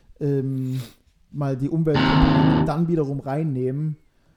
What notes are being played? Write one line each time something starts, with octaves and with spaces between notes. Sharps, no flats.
D#2 C3